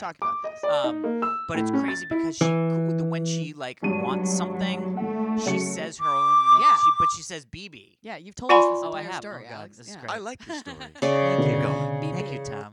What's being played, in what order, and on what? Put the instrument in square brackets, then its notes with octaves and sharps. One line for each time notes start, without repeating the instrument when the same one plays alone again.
[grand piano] D6
D#5
D5
D#4
A#3
E6
A2
C#4
A6
E4
[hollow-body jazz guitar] E3
[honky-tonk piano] G#1 G2 D#7 [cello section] F#3
[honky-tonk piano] G#1 F#5 [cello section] A3
[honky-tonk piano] C#3 F#3 C#7
[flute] D6
[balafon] F4 D5 F#5 G#5 B5 C6
[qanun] C#3 D5
[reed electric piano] B2 D3